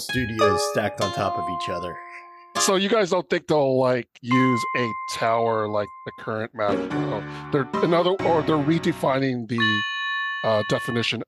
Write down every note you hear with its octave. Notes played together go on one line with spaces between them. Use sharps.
G#5
G#4 D5 D#6
F4
F4 G#4 D5
C6 C7
B1 G3 A#3 C#4
D2 D3 D4 F#4
G3 D#5 B5 C6 E6
B1 F#2 C#7
C#6 A6 F#7